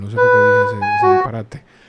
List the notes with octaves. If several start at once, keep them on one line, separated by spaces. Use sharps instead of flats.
B4
G#5
F#4